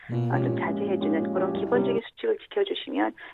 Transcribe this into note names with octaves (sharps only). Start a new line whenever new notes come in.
A#2
F3 G#3 C#4 G4
A#2
F3 G#3 C#4 G4
A#2
F3 G#3 C#4 G4
A#2
F3 G#3 C#4 G4
C2
C3 G3 C#4